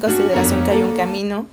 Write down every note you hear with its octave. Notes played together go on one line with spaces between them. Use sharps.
C#4 D4 F#4 C#5
F2 C3 B3 D4 A#4 C#5
A#3 A4